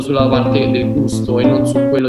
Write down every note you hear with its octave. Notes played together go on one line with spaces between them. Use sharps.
A#2 C4
A#2 B3
C4
A2
A2
A2
A2
A2
A2
B2 D4
B2
B2 C#4